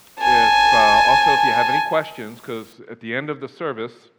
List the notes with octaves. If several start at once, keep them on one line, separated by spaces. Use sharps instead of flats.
G#5 A5